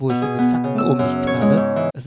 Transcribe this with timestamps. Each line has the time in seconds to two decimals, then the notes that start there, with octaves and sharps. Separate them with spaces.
0.09 B2
0.22 G#4
0.39 B3
0.64 C#3
0.78 E6
0.99 F#2
1.27 C#5
1.41 G#3
1.57 G#2
1.76 E3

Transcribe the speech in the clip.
wo ich hier mit Fakten um mich knalle. Es